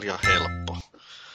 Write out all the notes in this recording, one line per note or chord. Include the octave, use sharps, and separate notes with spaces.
F2 E6 A6 C7